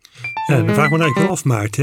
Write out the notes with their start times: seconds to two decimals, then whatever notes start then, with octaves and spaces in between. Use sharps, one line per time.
0.24 D7
0.37 A5
0.49 E3
0.69 G#3
0.84 B6
1.03 C6
1.16 G3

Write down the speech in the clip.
Ja, dan vraag ik me eigenlijk wel af, Maarten.